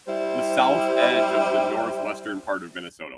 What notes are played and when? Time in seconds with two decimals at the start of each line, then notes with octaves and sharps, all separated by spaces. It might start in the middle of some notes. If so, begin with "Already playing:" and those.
0.07 G3 E4 C5